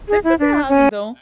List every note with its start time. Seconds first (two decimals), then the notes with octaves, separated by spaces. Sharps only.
0.08 G#4
0.24 E4
0.39 D4
0.69 C#4